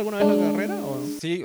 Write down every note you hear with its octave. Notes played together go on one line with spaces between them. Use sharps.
G#3 D4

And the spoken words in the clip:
alguna vez la carrera o no? Sí,